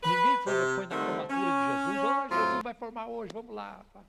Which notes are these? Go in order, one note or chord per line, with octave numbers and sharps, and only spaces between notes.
B4
C3
D3 D#3 G3 A3 C4
C#4
F2 A2 F#3 A3 C4 F4